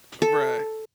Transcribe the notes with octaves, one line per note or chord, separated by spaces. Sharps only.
A4